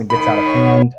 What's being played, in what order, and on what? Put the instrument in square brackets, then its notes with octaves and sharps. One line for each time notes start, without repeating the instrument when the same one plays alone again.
[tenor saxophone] D#3 [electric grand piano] B5
[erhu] C#5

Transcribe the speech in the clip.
and gets out of hand.